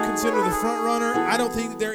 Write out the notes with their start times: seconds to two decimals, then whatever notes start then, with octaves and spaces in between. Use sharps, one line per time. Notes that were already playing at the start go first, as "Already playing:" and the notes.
Already playing: A3 D#4 F#4 G#4
0.23 C#5
0.33 B4
0.42 A4
0.51 G#4
1.14 E3 B3 F#4 A4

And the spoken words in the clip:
consider the front runner?" I don't think that there